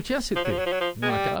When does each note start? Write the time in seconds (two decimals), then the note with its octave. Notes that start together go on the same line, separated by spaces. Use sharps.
0.36 F3
0.44 F#3
0.51 F3
0.58 F#3
0.66 F3
0.72 F#3
0.80 F3
1.02 G#3
1.10 G3